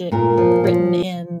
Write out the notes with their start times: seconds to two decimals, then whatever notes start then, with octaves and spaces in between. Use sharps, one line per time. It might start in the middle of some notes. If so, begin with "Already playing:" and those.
0.12 A#2 A#4
0.38 F3
0.64 F3